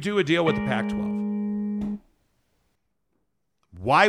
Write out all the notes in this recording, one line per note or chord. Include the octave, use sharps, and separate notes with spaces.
G#3 A#4 D5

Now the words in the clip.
do a deal with the Pac 12. Why